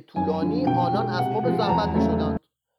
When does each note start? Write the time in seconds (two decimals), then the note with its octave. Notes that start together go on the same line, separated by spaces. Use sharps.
0.16 F#2 G#5
0.42 D3 F3
0.67 B2 G5
0.93 G#3
1.18 C3 F#5
1.43 F3 G#3
1.62 A5
1.69 E2 A#5
1.94 C#3 F#3 A3